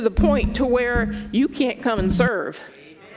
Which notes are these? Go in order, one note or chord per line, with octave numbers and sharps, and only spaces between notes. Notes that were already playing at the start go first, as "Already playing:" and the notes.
G#3
A#3
G#3
G3
F3